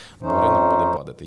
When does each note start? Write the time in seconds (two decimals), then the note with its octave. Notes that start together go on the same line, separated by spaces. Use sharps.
0.23 F2 A3 C#4 D#4 C5